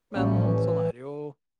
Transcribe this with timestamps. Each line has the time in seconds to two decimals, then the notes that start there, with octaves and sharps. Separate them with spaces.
0.13 A1 A2 G3 A#3 C#4
0.24 A3
0.35 F3
0.46 E3